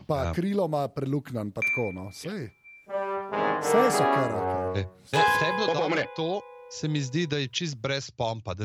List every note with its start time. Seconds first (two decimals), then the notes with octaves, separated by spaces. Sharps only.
1.62 D7
2.89 G3
3.31 A1 E2 G#2 C3 D#3 G#3
3.61 D3 D#3 G3 A#3
3.91 G3 B3 C#4 E4 F#4 G#4
4.30 F#2
5.14 G#4 B4 C5 G#5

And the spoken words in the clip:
Pa Ja. ja. krilo ima preluknjan, pa tako, no, sej. Sej so kar ok. Ne, te je bilo dobro to, se mi zdi, da je čist brez pompa, da